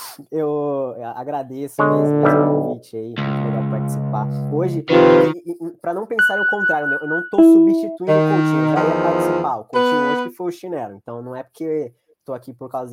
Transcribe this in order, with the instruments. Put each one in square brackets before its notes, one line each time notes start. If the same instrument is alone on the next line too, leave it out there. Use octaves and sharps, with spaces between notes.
[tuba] D3 [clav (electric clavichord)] G#3 C#5
[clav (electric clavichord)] B1 G3 E5
[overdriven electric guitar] C#2
[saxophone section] F2 C3 F4 [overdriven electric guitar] D#3 [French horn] B4
[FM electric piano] F#6
E4
[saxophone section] D#3
E2 D#3 F3
B3 B4